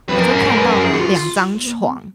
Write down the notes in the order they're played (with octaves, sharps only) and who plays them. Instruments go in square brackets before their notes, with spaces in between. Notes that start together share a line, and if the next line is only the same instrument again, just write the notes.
[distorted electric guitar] F2 [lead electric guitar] B4
[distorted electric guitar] F#2 [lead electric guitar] A#4
[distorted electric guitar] G#2
[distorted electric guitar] F#2 [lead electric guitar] A#4
[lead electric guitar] B4
[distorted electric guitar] F#2 [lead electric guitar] A#4
[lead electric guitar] G#4
F#4
F4